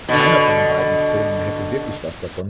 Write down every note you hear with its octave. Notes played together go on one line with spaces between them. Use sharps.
B2 D3